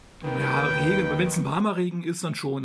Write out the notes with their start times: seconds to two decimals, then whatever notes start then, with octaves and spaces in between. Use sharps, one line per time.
0.24 D#2 D#3 B4 G5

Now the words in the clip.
Ja, Regen, wenn es ein warmer Regen ist, dann schon.